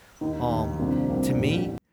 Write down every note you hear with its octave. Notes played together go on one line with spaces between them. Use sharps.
D#2 D#3 A#3 D#4
D#2 D#3 A#3 D#4
C2 C3 F3 A#3 D4
C2 C3 F3 A#3 D4
A1 A2 G3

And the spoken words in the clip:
Um, to me,